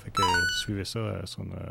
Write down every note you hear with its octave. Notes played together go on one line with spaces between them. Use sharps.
E6
B5
A#5
F#6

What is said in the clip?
Fait que suivez ça euh, sur nos,